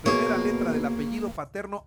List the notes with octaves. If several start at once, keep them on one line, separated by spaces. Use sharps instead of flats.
B2 A#3 G#4 C#5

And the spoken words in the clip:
primera letra del apellido paterno